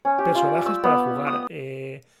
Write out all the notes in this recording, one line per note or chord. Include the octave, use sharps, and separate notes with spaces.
C#4
G4
F4
D5
E6
B3
D#6